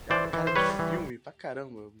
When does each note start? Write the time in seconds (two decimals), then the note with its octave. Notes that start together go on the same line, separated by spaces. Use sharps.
0.10 E3 C5 D5
0.33 E3
0.47 C5
0.56 G3 B4 C#5
0.79 E3